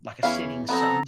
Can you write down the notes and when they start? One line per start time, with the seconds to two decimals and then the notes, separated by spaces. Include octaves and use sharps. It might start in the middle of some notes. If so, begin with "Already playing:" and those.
0.23 E2 C#4 E4 F5
0.69 F2 B3 C4 F#4 A4 A#5 D#6